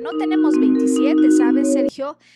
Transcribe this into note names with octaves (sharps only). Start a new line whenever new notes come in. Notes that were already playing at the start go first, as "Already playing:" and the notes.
Already playing: A#4
D#4
F#4
C4
A#4
D#4
F#4
C4
C#5